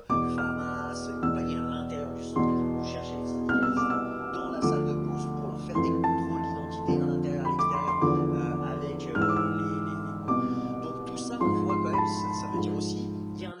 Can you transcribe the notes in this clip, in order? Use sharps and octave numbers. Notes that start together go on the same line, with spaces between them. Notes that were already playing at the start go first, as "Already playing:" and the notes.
E2 B2 D6
F6
E2 B2 E6
E2 B2 C6
C2 B2 F6
E6
D6
E6
D2 D3 F3 D6
F2 E3 C6
A5
F2 D3 F3
B5
D6
C6
C6
E2 D3 F3 D6
G#2 E3 E6 F6
D6
E6
C2 B2 D6
G#2 F3 C6
C6
B5
A5
G#2 F3